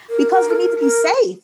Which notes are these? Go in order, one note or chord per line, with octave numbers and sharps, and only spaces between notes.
A#4
A#4
A4
A#4
A#4